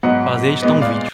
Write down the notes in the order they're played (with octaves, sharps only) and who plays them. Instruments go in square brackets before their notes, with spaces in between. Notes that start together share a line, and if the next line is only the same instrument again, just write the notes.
[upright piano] G#2 F#3 B3 D#5 F#5
A#2 G#3 B3 D#5
D5 F5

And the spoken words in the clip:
fazer é editar um vídeo.